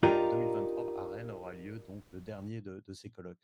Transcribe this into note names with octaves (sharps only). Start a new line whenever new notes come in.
D4 D#4 F4 G4 A#4